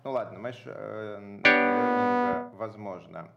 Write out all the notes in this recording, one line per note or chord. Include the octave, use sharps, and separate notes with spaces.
B3 D4 G4 C#5